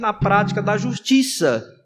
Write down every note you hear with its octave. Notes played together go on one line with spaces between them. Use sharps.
C#3 F3 G3